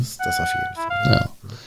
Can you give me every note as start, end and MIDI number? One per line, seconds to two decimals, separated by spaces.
0.20 0.71 78
0.77 0.88 64
0.90 1.21 77